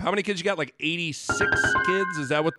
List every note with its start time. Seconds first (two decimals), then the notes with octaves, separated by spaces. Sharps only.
1.29 F6
1.41 G6
1.52 G6
1.64 F#6
1.75 C6